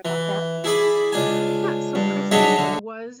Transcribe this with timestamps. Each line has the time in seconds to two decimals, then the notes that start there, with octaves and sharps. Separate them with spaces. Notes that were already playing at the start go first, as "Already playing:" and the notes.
0.05 E3
0.64 E4 G#4 D5 B5
1.12 C#2 D4 G#5
1.95 G2
2.31 F#3 D4 G#4 C#5 D#5 E5
2.58 D3